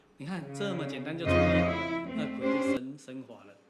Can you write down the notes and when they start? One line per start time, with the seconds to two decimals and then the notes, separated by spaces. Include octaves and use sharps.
0.40 C#3
1.24 F2 C#3 D#4 F4 C5 D#5
1.65 E4
2.07 A3 C4
2.41 C#4 D4 G4 C5